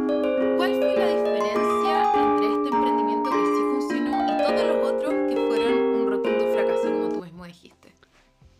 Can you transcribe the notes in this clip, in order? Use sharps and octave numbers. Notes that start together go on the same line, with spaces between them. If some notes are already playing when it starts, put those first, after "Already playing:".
Already playing: C4 D#4 G#4
D5
C5
C4 F4 G#4
C5
D5
A#3 F4 G#4
D#5
C6
A#3 F4 G#4 D6
D#6
G5
G#5
D#6
D4 G#4 D6
A#3 D4 G#4 A#5
D6
D4 F4 G#4 C6
C6
A#3 D4 F4
G5
F5
D#5
D5
A#3 F4 G#4 C5
A#4
C5
D4 G4
A#4
A#4
C4 G4
A#3 F4 G#4 C5
C5
A#4
A#4
A#3 D#4 G#4